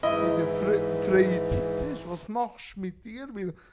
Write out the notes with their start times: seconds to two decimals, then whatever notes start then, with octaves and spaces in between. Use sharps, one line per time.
0.03 G#2 E3 E4 D#5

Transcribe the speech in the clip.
bei der fre freien Zeit hast, was machst du mit dir, weil